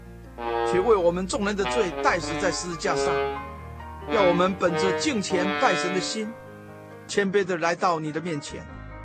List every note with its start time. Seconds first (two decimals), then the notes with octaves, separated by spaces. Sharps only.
0.38 A#2
1.61 B2
1.92 C#3
2.22 D3
2.85 C#3
4.08 D3
4.69 D#3
5.31 D3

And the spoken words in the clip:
且为我们众人的罪代死在十字架上，要我们本着敬虔拜神的心，谦卑的来到你的面前，